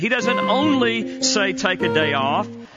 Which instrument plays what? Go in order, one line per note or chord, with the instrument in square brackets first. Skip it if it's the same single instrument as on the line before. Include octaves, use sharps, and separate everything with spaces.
[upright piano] G3 [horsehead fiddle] C5
[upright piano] G3
A#2
F4
C4
C4
C4
C4
[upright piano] A2 [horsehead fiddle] A#4
[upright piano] A2
A#3
A#3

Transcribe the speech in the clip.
He doesn't only say take a day off.